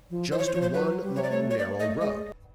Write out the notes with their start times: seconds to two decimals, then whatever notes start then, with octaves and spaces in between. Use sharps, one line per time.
0.10 F3
0.31 E3 C5
0.39 C#5
0.47 C5
0.53 F3 C#5
0.62 C5
0.73 F#3 B4
1.02 G3
1.16 C#5
1.23 D5
1.30 A3 C#5
1.50 C#5
1.58 A#3 D5
1.79 A3 D#5
2.00 G#3 D#5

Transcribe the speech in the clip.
just one long, narrow road.